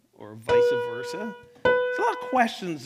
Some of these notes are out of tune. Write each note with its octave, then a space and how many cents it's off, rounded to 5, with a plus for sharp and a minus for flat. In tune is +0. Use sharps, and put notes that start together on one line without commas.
B4 -35
B4 +10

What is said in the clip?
or vice versa? There's a lot of questions